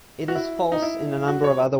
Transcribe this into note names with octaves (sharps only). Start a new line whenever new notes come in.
F#4
E4
D#4
E4
F#4
C#5